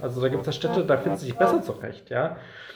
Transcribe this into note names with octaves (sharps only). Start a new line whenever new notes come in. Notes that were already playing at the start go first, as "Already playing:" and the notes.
G2
F3 A#3
G2
F3 A#3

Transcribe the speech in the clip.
Also da gibt es ja Städte, da finden sie sich besser zurecht, ja.